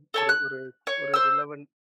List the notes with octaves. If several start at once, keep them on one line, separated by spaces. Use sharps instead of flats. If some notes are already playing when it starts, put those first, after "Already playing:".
A4 C#5 A5
F#6
C#5
C5 E6